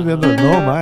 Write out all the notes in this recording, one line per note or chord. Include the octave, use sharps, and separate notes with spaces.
C#4
C#4
G3